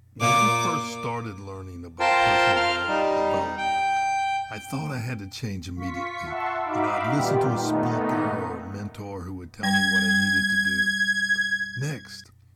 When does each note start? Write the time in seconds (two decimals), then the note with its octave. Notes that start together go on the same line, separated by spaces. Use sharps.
0.21 A#2 A#3 F4 D6
2.00 F4 A#4 C5 G5 A5 C6
2.56 F5 F6
2.88 G3 D#4
3.58 G5
5.76 F4 C#6 B6
6.24 E5 F#5 A5 C6 C#6 E6
6.61 D#4 F#4 E5 F5 B5 D6
7.13 A#2 D#3 G3 B3 F4 G4
7.59 A#2 D#3 A3 B3 D#4
9.63 G3 G#6